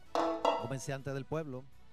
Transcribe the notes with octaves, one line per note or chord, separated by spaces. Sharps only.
E3 A3
E5 A#5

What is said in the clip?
un comerciante del pueblo,